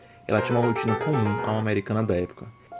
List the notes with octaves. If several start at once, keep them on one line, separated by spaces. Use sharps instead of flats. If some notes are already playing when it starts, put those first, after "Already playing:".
B2 A#4 C5
A4 B4
G#4 A#4
G4 A4
B2 G4 A4
G#4 A#4
G4 A4
G#4 A#4
B2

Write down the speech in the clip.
Ela tinha uma rotina comum a uma americana da época,